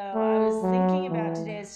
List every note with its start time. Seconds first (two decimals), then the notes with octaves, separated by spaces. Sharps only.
0.14 A3
0.62 F#3
1.09 E3